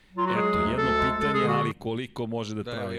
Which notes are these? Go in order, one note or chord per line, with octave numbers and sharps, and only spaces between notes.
F#3 F4
F#4
G#3 G#4
D2
D2 A4
G#3
G#3 A4
G#4
D3
F#4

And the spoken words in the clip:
Eto, jedno pitanje, ali koliko može da, da traje?